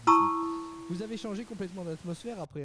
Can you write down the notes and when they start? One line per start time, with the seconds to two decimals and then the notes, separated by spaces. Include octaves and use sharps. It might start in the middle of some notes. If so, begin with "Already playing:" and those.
0.07 E4 A5 A#5 C#6 D#6 E6